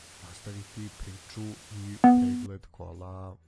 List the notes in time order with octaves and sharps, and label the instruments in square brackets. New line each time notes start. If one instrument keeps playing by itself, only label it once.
[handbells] B3